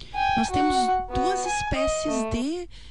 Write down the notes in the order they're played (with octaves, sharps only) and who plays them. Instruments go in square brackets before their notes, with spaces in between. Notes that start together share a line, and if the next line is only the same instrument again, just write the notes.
[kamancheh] G5 G#5
F#4 F#5
B3 F#4
G#5
D#5
A3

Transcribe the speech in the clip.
Nós temos duas espécies de,